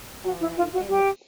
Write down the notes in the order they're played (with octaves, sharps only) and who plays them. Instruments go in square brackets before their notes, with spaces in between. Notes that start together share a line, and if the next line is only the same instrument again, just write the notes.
[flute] F#4
E4
F4
F#4
G4